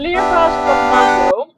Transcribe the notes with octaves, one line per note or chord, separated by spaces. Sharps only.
B3 D4 G4 E5
E5
F5
F#5
G5
F#5